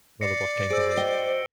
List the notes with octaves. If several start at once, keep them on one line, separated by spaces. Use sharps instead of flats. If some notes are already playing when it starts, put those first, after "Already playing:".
D5 A#6 C7 C#7
G#4 C5 E6 D7
F#4 D#5 G5 G7